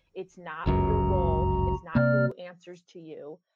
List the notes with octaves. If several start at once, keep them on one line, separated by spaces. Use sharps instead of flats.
G1 C#2 F#2 F#4 A#5
C3 A#3 D5 F6